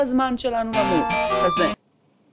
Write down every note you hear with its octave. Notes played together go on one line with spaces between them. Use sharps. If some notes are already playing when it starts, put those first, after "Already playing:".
C3 A#3 A5
F2 D#5 D7
B2 G4 D6
G#2 G#3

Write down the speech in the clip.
הזמן שלנו למות, כזה.